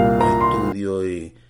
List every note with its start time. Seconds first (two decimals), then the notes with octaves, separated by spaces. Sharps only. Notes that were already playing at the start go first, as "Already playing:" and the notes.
Already playing: C2 A#2 G3 A#3 F5
0.21 A#5
0.41 C6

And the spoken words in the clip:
los estudios y